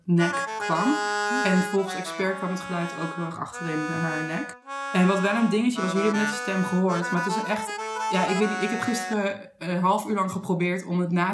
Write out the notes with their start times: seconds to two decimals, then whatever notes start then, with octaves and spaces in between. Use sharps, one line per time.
0.19 D4 D5
0.33 C#4 C#5
0.46 A3 A4
0.60 G#3 G#4
0.70 F#4
0.74 G#3 G#4
1.77 E4
1.86 F#3 F#4
2.05 E3 E4
2.23 C#4
3.53 B3
4.65 C#4
5.76 E3 E4
5.94 E3 E4
6.13 D3 D4
6.32 B3
6.88 A3 A4
7.02 B3 B4
7.16 B3 B4
7.29 A3 A4
7.43 B4
7.56 A4
7.67 G#4
7.78 A3 A4
7.95 B4
7.99 A3 A4
8.13 A3 A4
8.27 G#3 G#4
8.35 E4
8.41 F#3 F#4